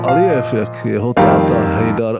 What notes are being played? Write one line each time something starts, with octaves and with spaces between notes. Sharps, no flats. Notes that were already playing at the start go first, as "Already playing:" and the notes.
Already playing: A#2 F3
F5
D#5
F2 D#3 G3 A#3 F5